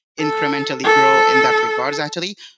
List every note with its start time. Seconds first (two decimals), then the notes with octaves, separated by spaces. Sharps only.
0.19 A4
0.84 A4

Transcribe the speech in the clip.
incrementally grow in that regards actually